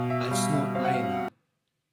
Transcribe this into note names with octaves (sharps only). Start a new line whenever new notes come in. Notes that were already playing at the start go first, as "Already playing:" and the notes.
Already playing: B2 F5
E5
G3 F5
E5
C4 F5
F#5
F5